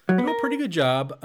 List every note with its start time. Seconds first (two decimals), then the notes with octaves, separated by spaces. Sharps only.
0.09 F#3
0.18 B3
0.27 A#4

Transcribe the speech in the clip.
Do a pretty good job.